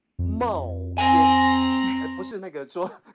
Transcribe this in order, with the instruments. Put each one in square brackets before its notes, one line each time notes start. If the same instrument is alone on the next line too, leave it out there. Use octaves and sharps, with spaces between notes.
[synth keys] F2
[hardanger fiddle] C4 A#5 [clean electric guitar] G#5